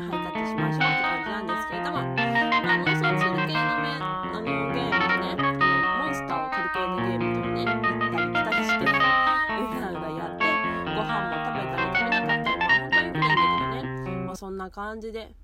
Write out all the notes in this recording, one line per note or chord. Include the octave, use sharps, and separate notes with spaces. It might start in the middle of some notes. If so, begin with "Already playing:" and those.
Already playing: F3
D#4
A3
D#3
C4 F#5
D#4
A3
D#4
F3
C3
A#3 A5
A#5
D#4
C6
F3
A#5
D#3 F#5
F5
F#3
D#5
D#3
C5
A#3 C5
D#3
F#3
F2
C#3
F2
F#3 A#4
A4
A#4
F2
C#3 D#5
C#5
D#4 D#5
F#3
C#3
C4
D#4
F#3
A#2
F3
A#2
A3 F5
D#5
A#2
D#5
F3
F5
D#4 F5
F5
A3
F5
C#3
D#5
C#5
C4 D#5
D#4
A3
F2
D#3
F2
A3 C#5
F2
D#3
A#3
D#3
C3
F#3 C5
F#5
A#3
A5
D#3
A#5
F2 C6
A5
C3 A#5
F2 A#5
D#3
C6
A#5
F2 C6
C3
C3
F#3